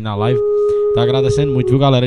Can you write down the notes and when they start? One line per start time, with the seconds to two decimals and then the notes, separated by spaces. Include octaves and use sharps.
0.15 G#4
1.61 F#4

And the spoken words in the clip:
na live. Tá agradecendo muito, viu, galera?